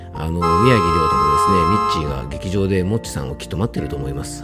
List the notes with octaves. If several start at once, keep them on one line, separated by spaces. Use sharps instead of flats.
G#4 C6 E6